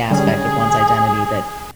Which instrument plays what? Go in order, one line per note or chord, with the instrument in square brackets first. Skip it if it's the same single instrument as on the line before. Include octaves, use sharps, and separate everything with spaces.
[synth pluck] D3 G3 C#4 [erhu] G#4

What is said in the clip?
aspect of one's identity that